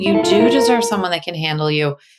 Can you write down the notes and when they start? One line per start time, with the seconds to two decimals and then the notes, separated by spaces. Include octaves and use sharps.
0.06 E4
0.15 A4
0.23 F4
0.32 E4
0.40 A#4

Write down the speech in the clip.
You do deserve someone that can handle you.